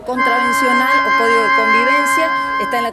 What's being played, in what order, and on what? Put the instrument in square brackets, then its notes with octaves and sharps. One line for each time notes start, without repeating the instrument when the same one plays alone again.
[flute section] C#4 C6 G6 G#6